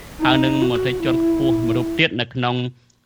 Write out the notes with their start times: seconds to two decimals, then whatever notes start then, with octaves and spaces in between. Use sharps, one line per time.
0.21 D#4
0.62 F#4
1.04 E4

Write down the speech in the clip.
ហើយនឹងមន្ត្រីជាន់ខ្ពស់មួយរូបទៀតនៅក្នុង